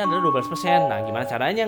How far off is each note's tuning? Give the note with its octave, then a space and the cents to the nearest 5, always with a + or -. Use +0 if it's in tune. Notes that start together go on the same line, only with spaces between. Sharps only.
D4 +0 C#6 -5
C#5 +0 E5 +0 G#5 -30